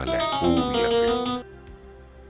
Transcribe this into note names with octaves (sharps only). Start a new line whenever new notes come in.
E4
D#4
C#4
C4
B3
A#3
A#3
B3
B3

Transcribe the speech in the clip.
a la jubilación.